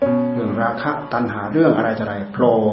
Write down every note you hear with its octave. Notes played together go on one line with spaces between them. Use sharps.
B2 C#4